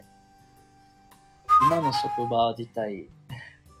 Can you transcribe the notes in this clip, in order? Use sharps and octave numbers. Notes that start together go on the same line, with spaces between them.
D#6
C6
E5
A#5
G#5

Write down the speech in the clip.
今の職場自体、